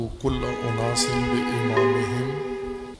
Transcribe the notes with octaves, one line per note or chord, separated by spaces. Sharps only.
B3 G#4
G4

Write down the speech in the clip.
کل عناسن بے امام